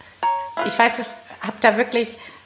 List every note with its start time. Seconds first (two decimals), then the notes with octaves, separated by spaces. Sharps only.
0.23 C#5 A#5
0.57 E4 F4 B4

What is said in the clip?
Ich weiß, ich habe da wirklich